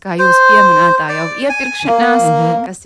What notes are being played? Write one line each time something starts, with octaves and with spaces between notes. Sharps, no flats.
C5
D5
G#5
A#3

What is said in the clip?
kā jūs pieminētā jau iepirkšanās, mm -hmm. kas